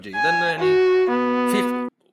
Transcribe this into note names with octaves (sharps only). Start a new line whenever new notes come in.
G#5
F#4
B3